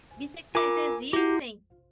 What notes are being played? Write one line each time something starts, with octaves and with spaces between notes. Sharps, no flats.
F4 A#4 G#5 D6
E4 F#4 G4